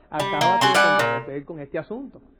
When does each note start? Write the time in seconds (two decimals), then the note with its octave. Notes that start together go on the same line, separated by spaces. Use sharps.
0.20 G3
0.41 A#3
0.61 C4 F#4 G#4
0.74 G3 D5 F#5 G#5
0.99 A#2